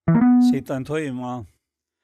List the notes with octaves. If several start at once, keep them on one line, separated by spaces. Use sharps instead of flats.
E3
A#3
B3